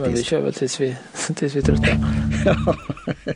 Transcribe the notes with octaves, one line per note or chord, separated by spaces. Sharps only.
G#1 D2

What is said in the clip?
men vi kör väl tills vi, tills vi tröttnar. ja,